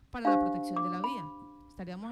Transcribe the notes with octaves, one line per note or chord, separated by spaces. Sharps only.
D4 G4 C5 F5
D6
B5